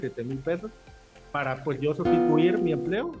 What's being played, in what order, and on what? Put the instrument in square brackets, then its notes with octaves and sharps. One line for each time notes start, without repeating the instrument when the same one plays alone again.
[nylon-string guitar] B3 F4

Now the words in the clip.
7 mil pesos, para pues yo sustituir mi empleo